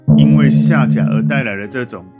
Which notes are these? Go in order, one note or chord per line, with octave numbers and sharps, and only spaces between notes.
D3 D#3 A3